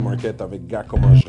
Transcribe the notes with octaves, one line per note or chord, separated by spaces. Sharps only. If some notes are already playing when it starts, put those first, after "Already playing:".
Already playing: B2
B2
C3